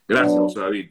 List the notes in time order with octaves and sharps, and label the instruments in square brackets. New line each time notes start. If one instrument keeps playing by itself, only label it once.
[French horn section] F#3 B3 D4